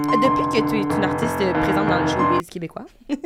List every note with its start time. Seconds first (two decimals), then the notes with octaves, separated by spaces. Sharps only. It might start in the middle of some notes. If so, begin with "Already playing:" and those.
Already playing: D3
0.08 C6
0.24 F1 C6
0.57 D3
0.90 F1
1.22 F1
1.55 D#2
1.87 F1
2.19 D4 C6